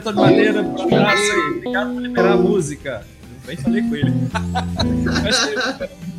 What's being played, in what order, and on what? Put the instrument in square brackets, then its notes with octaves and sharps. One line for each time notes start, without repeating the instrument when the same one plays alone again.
[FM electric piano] B3 C#4 E4 F#4
D3 F#3 G3 A3 B3
C6 E6 A6 C7 C#7
B3
F3 A#3 F4 F#4
[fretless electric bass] A#3
B2 E3 B3 C4
F2
A1 E2 A2 B3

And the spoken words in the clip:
Tony Madeira, um abraço aí. Obrigado por liberar a música. Nem falei com ele.